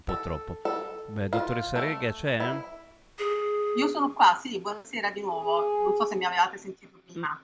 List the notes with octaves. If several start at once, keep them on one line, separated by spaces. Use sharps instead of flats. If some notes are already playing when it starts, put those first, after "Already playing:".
A4
A4
F4
A3
E4
G#4
G#4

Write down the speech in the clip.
po' troppo. Beh, dottoressa Rega, c'è? Io sono qua, sì, buonasera di nuovo. Non so se mi avevate sentito prima.